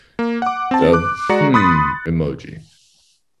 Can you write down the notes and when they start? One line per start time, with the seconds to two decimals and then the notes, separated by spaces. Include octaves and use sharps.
0.19 A#3
0.42 F#5 D6
0.71 C4 A5
0.93 D6 F#6
1.29 G#3 F#4 D5 A#5 C#7
1.54 B5 C6 D#6 F#6 A6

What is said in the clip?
The hmm emoji.